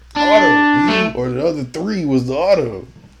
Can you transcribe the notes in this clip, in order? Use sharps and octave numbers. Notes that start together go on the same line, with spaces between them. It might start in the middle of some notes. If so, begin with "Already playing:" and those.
D4
A3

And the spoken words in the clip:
auto, or the other three was the auto.